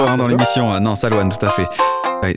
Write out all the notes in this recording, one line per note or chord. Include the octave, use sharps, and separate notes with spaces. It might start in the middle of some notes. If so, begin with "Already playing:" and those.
F#4
G4 A#4 D5 F5
E3 G#3 B3
F4 D#5
F#4 A4 C5
F3 C4